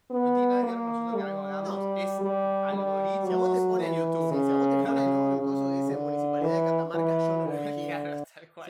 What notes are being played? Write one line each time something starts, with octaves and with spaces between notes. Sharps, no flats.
B3
A#3
G3
G3
G3
G3
F#3
E3
C#3
C#3
C#3
D3
E3
E3
D3